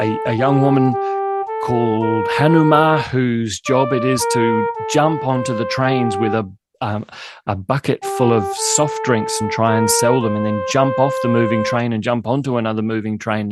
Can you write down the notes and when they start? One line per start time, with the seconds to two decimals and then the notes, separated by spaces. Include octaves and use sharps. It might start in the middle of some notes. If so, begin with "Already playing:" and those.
Already playing: A4
0.38 G4
0.92 G4
1.47 A4
2.01 A#4
3.66 D5
4.20 A#4
4.75 A4
5.29 C5
5.84 G4
8.03 G4
8.58 A4
9.67 A#4
10.21 C5
10.76 C5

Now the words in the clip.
a young woman called Hanuma whose job it is to jump onto the trains with a um, a bucket full of soft drinks and try and sell them, and then jump off the moving train and jump onto another moving train.